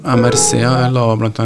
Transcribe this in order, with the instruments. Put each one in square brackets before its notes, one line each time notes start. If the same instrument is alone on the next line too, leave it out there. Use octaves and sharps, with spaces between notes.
[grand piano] B4
A4
[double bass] E3 [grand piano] G#4
[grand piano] F#4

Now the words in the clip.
MRC la bl.a.